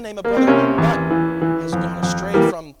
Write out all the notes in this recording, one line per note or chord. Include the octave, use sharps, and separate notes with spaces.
A#3
C4
C3 A#3 C#4
E2
E3
E3
F2
F2
E3 G3 A#3